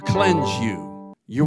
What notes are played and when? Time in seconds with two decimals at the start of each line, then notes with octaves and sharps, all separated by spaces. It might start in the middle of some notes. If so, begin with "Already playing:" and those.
Already playing: G3 D4
0.14 G2 A4
0.37 G3